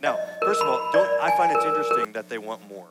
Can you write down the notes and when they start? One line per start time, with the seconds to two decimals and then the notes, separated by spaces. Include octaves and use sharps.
0.06 D#5
0.42 A#4
0.61 B5
0.94 D5
1.28 G#5
1.55 A#4
1.91 A#4